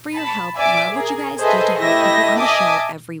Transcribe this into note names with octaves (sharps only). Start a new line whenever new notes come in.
A5 B5
D5 E5 G#5 D6
G#4 A#4
G#4 A4 B4 C5 D#5 E5
A3 E4 G4 D#5 E5 A#6
D#5 E5 G#5 A5 D6 D#6